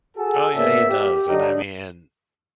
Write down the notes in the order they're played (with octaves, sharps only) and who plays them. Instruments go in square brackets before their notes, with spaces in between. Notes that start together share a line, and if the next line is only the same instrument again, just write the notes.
[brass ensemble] F#4 G#4 A4
G#2 C#3 A#3 B3 D5 E5
G4
D3 F#3 D#4